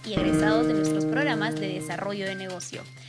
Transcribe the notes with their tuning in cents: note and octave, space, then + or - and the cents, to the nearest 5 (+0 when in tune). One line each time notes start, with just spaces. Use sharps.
D#3 -5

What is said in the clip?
y egresados de nuestros programas de desarrollo de negocio.